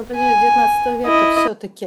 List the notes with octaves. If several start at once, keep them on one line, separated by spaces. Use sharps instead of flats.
G#5
E4 D#5